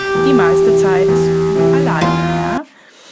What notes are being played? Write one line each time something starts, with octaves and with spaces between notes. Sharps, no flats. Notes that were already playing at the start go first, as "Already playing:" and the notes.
Already playing: G4
E2
C3 E3
E2
C3 E3
E2 F4